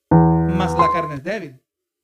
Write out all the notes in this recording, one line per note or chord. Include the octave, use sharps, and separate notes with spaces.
E2
C6